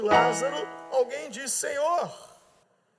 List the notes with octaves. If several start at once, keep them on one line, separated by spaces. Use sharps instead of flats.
E3 D#5 F#5 A#5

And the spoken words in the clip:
Lázaro, alguém diz: Senhor,